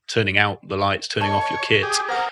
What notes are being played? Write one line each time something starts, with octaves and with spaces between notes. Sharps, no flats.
A#4 C#5 D#5 A5
G4 G#4
A#4 C5 F#5 D#6